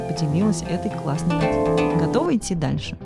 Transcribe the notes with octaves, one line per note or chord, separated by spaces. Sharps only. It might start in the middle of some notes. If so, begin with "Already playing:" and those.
Already playing: F3 A3
E2
E2
F3
E2
E2
D4
F3 A3 C4
E2
B3 D4
E2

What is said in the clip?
поделилась этой классной идеей. Готовы идти дальше?